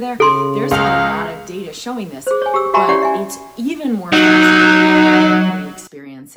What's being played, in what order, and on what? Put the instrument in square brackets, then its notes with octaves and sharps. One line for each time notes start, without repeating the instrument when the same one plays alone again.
[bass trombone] C#3 [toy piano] A4 C6
[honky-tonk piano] C#2 [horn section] D#5 F5
[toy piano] G#4 C5
C#5 G#5
G4 E6
F#4 G4 E5 G#5 A#5 B5
C#4 E4 G4 C#5 D5 F#5
E5 G#5
[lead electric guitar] F#3 [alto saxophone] D#4